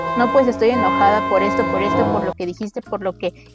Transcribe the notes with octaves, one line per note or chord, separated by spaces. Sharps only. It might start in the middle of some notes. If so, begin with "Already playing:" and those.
Already playing: E3 C5
F#2
F#2
F#2 C5
F#2
F#2
E3
G#2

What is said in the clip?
no, pues estoy enojada por esto, por esto, por lo que dijiste, por lo que